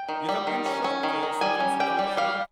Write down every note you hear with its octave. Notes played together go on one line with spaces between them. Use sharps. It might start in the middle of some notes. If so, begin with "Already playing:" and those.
Already playing: G5
D#3
G3
D#3
C#4
C#4
D#3
D#3
G3 G#5
C#4
G3 G5
G3
G3 F5